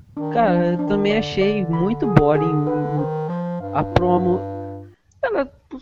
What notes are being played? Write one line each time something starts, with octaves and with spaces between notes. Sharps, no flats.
D#3 D4
F3
D4
F3
D4
D#3
D3 D5
D5
B5
G#4
G#4
B4
D#3 C5
F3 C5
G2 F5
F4
D4
F4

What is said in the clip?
Cara, eu também achei muito boring o, o a promo. Ela